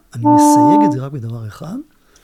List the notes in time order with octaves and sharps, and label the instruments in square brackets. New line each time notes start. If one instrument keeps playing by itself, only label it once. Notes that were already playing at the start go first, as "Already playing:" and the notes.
[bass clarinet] D4